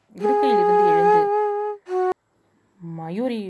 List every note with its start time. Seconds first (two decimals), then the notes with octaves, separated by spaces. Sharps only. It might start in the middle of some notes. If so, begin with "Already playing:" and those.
0.21 G#4
1.88 F#4